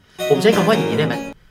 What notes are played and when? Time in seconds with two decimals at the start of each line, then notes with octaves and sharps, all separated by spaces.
0.19 F#4 D#5 E5
0.35 F#3
0.52 D4 E4 F4 G4 B4 E5
0.72 C#3 F#3 A#3
0.92 A1 B5
1.13 C#4